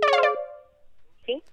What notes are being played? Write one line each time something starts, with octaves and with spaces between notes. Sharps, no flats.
D5
C#5
F5
C5
D5